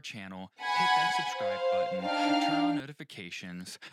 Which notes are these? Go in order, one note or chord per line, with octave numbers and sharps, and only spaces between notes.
F#5 G#5 B5 G#6
C5 F5
D4 D#4 F5 G5 F6